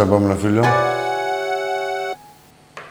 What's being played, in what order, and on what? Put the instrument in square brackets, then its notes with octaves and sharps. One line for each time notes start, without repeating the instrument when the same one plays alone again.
[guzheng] F4 B4 D5 [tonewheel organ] G4 C#5 E5 [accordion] F#5 [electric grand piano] G#5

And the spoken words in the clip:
επόμενο φίλο.